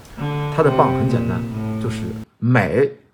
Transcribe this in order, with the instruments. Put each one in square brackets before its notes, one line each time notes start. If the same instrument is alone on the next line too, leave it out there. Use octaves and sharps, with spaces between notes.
[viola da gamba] D3
C3
A#2
A2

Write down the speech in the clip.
她的棒很简单，就是美，